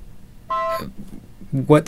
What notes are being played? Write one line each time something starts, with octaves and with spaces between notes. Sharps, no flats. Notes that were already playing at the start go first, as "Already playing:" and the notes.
E5 C6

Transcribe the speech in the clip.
what